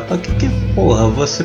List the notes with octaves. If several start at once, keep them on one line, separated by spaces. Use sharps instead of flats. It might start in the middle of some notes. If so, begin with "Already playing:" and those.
B1 G#2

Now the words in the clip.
Pra que que, porra, você